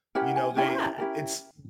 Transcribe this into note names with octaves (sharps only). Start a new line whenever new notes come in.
C#4 E4 G4 A#4 F#5
G#5
C#4 E4 G4 A#4 G5
C#4 E4 G4 A#4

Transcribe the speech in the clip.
You know, they Yeah. it's